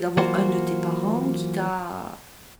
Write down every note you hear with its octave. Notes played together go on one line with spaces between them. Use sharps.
E3 F#3 A#3 F4 F#4 C5